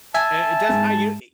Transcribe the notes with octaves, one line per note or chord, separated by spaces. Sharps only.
E5 G#5 A5
G#2